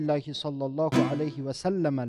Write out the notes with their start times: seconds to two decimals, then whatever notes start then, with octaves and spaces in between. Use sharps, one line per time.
0.92 C3 G3 B3 C4 E4